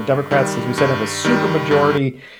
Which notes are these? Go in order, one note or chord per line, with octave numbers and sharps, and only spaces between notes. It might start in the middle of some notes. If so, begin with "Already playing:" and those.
Already playing: G2
D#3 G3
G2
D#3 G3
G2